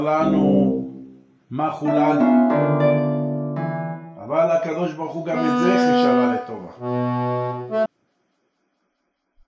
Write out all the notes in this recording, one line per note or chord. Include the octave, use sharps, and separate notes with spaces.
C2
D4 E5
B3 C#4 D#4 F4 E5 F5
D3 D#3 F4
D5
E3
B3
B2
A3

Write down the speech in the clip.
לנו, מחו לנו. אבל הקדוש ברוך הוא גם את זה חשבה לטובה.